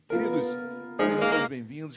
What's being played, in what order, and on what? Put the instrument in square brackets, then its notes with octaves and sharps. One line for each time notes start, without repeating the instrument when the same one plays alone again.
[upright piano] B3 F4 A#4
[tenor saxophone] F3 [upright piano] G#3 D#4 G#4 D#5
[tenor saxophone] A#3
A#3